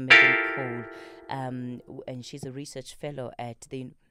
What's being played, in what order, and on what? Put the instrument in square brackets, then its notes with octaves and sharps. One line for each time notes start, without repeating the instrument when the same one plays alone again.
[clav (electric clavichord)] E4 F4 G4 A4 A#4 F5